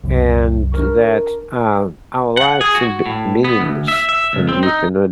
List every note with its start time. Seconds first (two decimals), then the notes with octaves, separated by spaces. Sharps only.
0.03 C2 F#2
0.72 D4 A#4 C#6
2.37 F#5
2.61 G#4
2.75 F#4
3.06 A2
3.44 B3
3.60 D2
3.88 E5
4.09 E5
4.33 C#2
4.49 C4
4.63 D#4